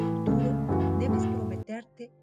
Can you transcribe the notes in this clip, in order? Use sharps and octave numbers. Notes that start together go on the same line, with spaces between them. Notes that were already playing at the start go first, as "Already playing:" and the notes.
Already playing: A2 E3 A3
C#2 C#3 A3
F#2 E3 A3 F#4
A2 A3 F#4